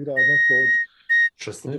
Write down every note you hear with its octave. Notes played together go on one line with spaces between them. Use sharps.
A#6
A#6